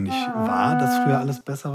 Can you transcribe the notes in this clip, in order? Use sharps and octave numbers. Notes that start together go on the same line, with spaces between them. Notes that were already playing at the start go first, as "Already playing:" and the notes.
C4
B3
A3
B3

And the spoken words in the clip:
nicht wahr, dass früher alles besser